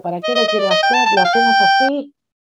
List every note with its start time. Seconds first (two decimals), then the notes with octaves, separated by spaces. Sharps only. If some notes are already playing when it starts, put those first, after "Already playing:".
0.23 D#5
0.35 D#5
0.48 D#5
0.59 D5
0.71 D#5
0.83 G5
0.94 A5
1.06 A5
1.17 G5
1.25 F5
1.34 G5